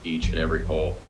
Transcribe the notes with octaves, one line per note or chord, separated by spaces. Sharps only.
F#1 F2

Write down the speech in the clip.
each and every hole,